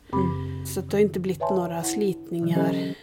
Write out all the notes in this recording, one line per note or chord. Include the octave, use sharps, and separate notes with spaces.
F#2 C#3 C4 G4 B5 D6
D#3
B4 C#5 E5 G#5 A5 C6
E4 F#5
B2 D3 E3 F#3
C#4 G4 A4 C5 D#5